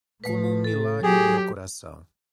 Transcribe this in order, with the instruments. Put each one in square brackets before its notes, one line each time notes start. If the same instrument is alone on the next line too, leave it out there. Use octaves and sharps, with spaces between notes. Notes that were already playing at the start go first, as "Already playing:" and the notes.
[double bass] A2 [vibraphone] A3 B4
[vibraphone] A4
[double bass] F#3 [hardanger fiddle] G4 [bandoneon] G#4